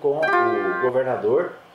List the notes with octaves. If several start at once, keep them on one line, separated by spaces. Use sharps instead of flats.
G5
G4
F4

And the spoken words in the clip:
com o governador,